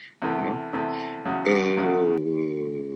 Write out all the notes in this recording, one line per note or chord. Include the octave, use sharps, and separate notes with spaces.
E2 C3 E3 A3
E2 C3 E3 A3
E2 C#3 F#3
E2 C#3 F#3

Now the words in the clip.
Voilà. Euh,